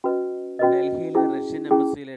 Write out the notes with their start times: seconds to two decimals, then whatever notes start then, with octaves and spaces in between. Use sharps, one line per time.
0.04 C#4 F#4 B4 D#5
0.59 C#4 F#4 B4 D#5
1.15 C#4 E4 G#4
1.71 C#4 E4 G#4